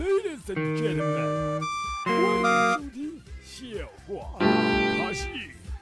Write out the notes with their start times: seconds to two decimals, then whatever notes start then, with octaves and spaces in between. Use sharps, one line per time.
0.56 D#3
1.00 D5
1.61 D6
2.06 F#3 A#3 C6
2.44 F5 D6 D#6
4.41 G2 B2 A3 F4 G4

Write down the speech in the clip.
Ladies and gentlemen，欢迎收听笑话大咖秀。